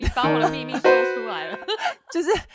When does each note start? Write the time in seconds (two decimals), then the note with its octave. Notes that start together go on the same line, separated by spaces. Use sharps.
0.23 D#3
0.84 F#4 B4 C5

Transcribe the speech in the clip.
你把我的秘密说出来了，就是